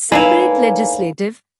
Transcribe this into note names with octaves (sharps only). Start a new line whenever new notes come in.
A2 D3 A#3 D#4 E4 B4 F5 G#5